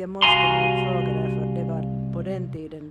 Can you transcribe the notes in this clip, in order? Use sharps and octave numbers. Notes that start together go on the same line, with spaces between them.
C2 F#4 F5 G#5 A#5 C6